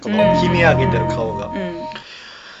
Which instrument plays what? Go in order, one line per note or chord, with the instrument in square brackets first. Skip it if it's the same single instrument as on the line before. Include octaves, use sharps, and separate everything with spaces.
[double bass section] F1 F3 [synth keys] D#5 A#5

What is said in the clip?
こうんの悲鳴上げてる顔が、うん。